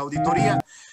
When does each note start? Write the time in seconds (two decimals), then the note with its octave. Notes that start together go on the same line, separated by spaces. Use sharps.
0.16 D#3 F5
0.27 F3 G5
0.37 C3 D#3 F5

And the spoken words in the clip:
auditoría,